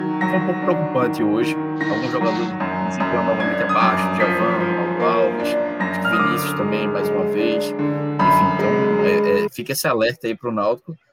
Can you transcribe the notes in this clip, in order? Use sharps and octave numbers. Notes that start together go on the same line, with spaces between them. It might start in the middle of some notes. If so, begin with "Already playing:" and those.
Already playing: D#3 F#3
F#3 A#6
D4
D#3
D#3
D#3 A#6
F#3
F#2
F#2
D4 G#6
D#6
F#2 D6
F3 B6
F3
A#3
D4
F#2 A#6
F6
D#6
D3 D6
G#3
G#3
D4
D3
F#2 B5
G#3
G#3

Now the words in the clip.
foi um pouco preocupante hoje. Alguns jogadores desempenham novamente abaixo, Javan, Ronaldo Alves, acho que Vinícius também, mais uma vez. Enfim, então é, é, fica esse alerta aí para o Náutico